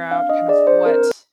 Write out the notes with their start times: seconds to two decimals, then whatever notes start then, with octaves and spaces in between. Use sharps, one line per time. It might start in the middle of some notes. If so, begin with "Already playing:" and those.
Already playing: C4
0.11 D4 F5
0.29 D4 D#5
0.48 G#4 D5
0.67 D4 C5
0.86 C4 A#4